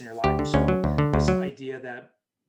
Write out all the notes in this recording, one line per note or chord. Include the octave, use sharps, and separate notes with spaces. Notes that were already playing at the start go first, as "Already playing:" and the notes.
D2 G4
D3
D2 C#4
F#3
D2
D3
D2
F#3